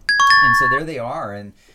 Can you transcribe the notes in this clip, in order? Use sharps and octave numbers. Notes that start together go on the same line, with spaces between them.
G#6
C#6
A6